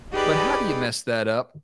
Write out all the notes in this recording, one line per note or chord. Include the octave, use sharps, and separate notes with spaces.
D#4 G4 G#4 B4 D5 B5